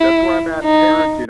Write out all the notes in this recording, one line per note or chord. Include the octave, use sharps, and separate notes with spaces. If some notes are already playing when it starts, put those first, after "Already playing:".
Already playing: E4
D#4